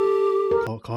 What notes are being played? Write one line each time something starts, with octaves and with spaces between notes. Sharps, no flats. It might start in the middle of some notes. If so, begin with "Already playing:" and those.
Already playing: G4 A4
A#4